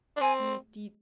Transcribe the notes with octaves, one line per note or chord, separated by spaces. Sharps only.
D4
C4 G#5